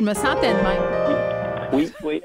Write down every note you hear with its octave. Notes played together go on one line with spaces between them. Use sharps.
C2 G#4
C5
A#4
F3 D5
C5
C2 D5
D#5
D5
A#2
C2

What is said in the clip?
Je me sentais de même. Oui, oui.